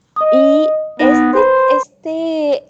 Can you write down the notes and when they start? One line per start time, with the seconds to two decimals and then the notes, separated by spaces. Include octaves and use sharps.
0.16 D#5 D#6
0.99 B3 D#4 A#6
1.33 B4 C5 B5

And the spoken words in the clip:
y este, este